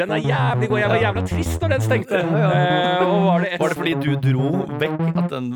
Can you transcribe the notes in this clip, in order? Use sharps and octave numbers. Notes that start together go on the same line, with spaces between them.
D#3
C#3
C3
B2
B2
A#2
G#2
F#2
F2
E2
G2
A2
E3
D3
D#3
D3
D#3
E3
F3
F3
D3
C#3
C#3
C3
C#3
C#3
D3
D#3
E3
F3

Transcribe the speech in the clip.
Den er jævlig god. Jeg var Ja. jævla trist når den stengte. Ja, ja. Eh, og var det et Var det fordi du dro vekk at den